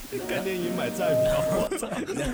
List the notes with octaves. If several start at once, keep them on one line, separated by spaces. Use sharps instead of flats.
A#3 D#4 F#4 C#5
C3 D#3 F#3 A#3 D#4
C#3 F3 C4 D#5
C4 D#4 A#4 C#5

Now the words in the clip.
看电影买站票， 我操！